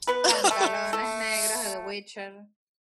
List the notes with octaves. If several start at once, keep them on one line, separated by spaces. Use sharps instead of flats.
B3 B4
A3 A4
A3 A4